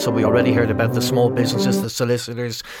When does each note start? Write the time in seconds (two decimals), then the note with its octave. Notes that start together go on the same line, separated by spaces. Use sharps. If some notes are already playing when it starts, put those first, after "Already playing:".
Already playing: F#3 G3 A3 D4
0.09 C4
0.16 F#2
0.24 D4
0.39 G2 C4
0.52 F#2
0.63 F#2
0.74 A2
0.86 B2
1.08 C3
1.32 D3 C4
1.55 G3